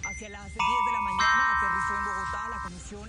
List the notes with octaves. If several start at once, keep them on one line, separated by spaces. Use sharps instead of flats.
C7
A#5 B5 D6 C#7 D#7 E7
C6 D6 E6 G6 A#6 C7